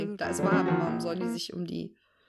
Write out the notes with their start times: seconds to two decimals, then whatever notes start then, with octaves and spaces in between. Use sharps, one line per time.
0.24 F2
0.39 D3 F#3
0.51 F#3 C#4
0.66 D#3 F3 F#4
0.86 A#1
1.21 A#3